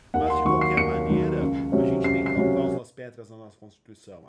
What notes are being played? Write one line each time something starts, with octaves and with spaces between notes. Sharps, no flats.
D#2 F#5
C6
D#3 F#3 C#6
C7
D#2 C#7
D#3 F#3
C#2
C3 F#3 C#4
C#2 C7
C7
C3 F#3 C#4